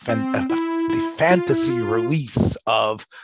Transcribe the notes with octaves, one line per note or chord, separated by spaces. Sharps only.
C4
E4
E4
F4
E4
F4